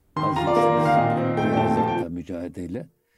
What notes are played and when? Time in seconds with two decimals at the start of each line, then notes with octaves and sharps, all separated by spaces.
0.16 D#3 C6
0.36 F4 A#5
0.47 D5
0.56 A#3
0.77 D#3
0.85 F5
0.97 A#2 D#5
1.17 C4
1.37 A3 G5
1.53 G5
1.57 A#2 A5
1.77 F3 A5
1.88 G5